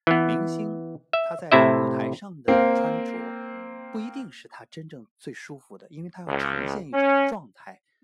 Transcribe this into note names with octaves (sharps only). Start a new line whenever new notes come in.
E3 B3
E5
A2 C3 E4 E5
A#3 C4
C#2
C#4